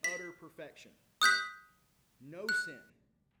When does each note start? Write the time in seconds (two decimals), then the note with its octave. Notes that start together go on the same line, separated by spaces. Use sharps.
0.04 B6
1.22 D#6 F#6 G6 B6
2.49 F#6